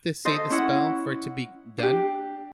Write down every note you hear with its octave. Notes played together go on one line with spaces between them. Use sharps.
A4 C5 D#5
C#4 E4 F#5
D4 G4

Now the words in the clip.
to say the spell for it to be done,